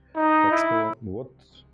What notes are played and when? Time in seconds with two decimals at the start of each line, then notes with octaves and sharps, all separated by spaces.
0.15 D#4
0.51 E4